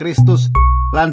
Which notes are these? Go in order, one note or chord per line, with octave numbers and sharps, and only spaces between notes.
B2
B1 C#6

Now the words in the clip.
Kristus lan